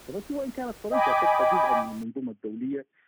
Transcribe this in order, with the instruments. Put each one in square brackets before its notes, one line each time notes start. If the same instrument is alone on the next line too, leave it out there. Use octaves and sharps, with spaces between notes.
[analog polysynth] D#5 G5 G#5 B5 D6